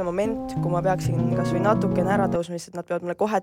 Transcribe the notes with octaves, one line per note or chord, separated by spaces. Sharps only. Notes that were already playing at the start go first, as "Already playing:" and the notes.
C4
D#3
B2
A#3
C#5
E4
F#3
G#4
A#3